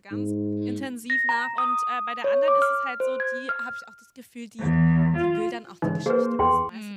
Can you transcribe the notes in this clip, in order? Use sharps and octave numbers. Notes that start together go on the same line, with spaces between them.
G#2
A#6
A#5
D#6
C#5
D6
F6
C5
G#6
F6
E2
F4
G#2 C#3 E3 D#4
A#3 G#4 B4 C5
E2 G#4 G5 C6